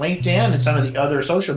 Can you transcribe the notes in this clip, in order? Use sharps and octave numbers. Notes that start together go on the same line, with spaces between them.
B2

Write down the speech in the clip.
LinkedIn and some of the other social